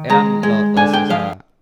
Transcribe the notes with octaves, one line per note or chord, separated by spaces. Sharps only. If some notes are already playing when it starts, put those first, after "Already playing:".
Already playing: D#3
G#3 A#5
G#3
D3 G#5
G5
F3 F5